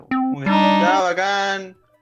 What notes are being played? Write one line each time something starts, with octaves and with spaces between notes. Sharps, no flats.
C4
G3 D4 D#4